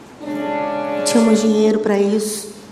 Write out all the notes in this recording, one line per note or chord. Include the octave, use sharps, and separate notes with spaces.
C#3 G#3 C#4 D4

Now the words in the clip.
Tínhamos dinheiro para isso,